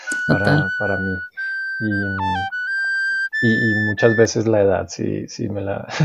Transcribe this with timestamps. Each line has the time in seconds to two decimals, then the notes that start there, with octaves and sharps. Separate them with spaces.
0.07 F#6
1.37 G6
1.90 G6
2.03 F#6
2.19 A5
2.35 G5
2.51 F#6
2.67 G6
3.33 A6
3.97 A6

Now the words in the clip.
para, para mí. Y, y, muchas veces la edad, sí, sí me la,